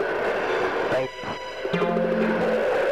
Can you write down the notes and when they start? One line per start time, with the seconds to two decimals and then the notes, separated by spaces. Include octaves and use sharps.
0.20 F#4 A4 D6
0.70 B5
1.73 F3 A3